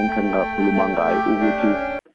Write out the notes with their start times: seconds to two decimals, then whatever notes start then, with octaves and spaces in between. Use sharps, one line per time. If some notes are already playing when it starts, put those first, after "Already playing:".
Already playing: G5
0.08 A3
0.26 A3
0.41 A3
0.58 A3
0.74 A3
0.91 A3
1.07 G4
1.24 A3
1.40 D4
1.57 C#4
1.74 C#4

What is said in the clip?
engikhe ngakhuluma ngayo ukuthi